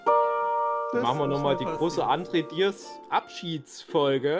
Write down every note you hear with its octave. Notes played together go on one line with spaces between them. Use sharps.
A#4 D5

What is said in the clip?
Das Machen wir nochmal die große. André Diers Abschiedsfolge.